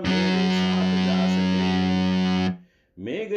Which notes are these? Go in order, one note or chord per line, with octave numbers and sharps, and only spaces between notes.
F#2 F#3